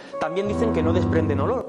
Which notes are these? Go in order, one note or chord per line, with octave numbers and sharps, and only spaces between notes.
C#5
E2
G2